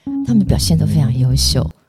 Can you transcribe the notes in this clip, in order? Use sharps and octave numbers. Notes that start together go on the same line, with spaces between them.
C#4
C3
C#2
F#1
G#2
A2
C3
C2
D#2